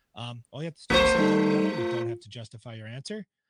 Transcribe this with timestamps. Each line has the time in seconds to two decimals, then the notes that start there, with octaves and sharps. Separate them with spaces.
0.90 G#1 D2 A3 C5 C#6
1.19 G3 D#4 A4
1.78 F4